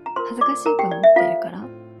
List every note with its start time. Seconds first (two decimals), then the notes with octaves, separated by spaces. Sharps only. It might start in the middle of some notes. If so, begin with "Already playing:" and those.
0.06 A#5
0.16 F4 A#4 C5 C6
0.41 D5 D6
0.66 A#4 A#5
0.79 G4 G5
0.91 D5
1.03 E5
1.16 F4 A4 C5 F5